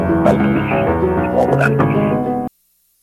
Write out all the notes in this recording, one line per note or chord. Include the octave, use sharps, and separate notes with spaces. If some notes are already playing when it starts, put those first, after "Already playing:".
Already playing: F#1 E2
E3
C#2
C#2
G#2
A1
E2
F#3
B1
B3
C#3
A3
G#1
G#3
B3
B3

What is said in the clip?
on va le prier. Et moi, on va le prier.